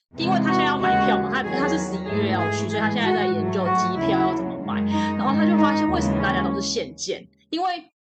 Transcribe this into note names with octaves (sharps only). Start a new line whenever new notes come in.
E2 C3 E3 G#3
F#4
D#2 C#3 G#3 F#4
E2 D#3 F#3 G#4
G#2 E3 A3 G#4
G#4
A2 E3 G#3 G#4
F#4
G#2 F#3 A3
F#4
D#2 C#3 F#3 E4
F#2 D#3 G#3
D#4
G#2 D#3 G#3
D#4
D#2 C#3 E3 G#3
C#4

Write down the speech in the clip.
因为他现在要买票嘛，他他是十一月要去，所以他现在在研究机票要怎么买，然后他就发现为什么大家都是现件，因为。